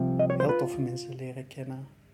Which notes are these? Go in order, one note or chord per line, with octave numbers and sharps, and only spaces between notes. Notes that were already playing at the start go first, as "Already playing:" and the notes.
Already playing: C2 C3 F3
D#5
C#5
C5
F4 B4